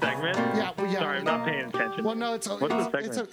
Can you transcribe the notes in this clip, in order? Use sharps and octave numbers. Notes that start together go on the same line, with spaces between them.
C2 C#3 C#4 B4 G#5 B5
G#2 B2 G3 A3 A#3 C4
G3
B1 A#3 A#4 D#5
G4
A#3 B3 F#4 E5